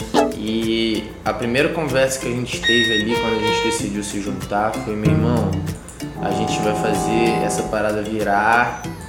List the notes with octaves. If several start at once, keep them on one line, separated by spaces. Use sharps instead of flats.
B3 D4 G#4 A4 E5
A#6
A#4
A#4
F#2 D#3
F2 E3 G3 G#3 G4 F#5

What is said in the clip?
E a primeira conversa que a gente teve ali quando a gente decidiu se juntar foi: meu irmão, a gente vai fazer essa parada virar